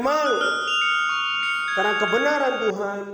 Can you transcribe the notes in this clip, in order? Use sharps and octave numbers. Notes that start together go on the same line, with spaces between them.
D#6
F#6
F6
F7
C#7
C#6
C#7
G#6
G#6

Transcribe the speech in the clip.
malu. Karena kebenaran Tuhan